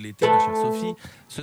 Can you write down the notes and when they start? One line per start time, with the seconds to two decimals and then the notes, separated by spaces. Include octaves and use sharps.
0.22 A3 A4 B4